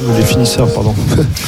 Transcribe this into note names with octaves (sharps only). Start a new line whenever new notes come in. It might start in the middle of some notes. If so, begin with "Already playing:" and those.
Already playing: C#3 A#3
G#3 C4
F#3 A#3
G#3
A#3